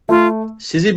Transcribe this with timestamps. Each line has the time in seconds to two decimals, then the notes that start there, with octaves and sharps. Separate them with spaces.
0.09 A3 F4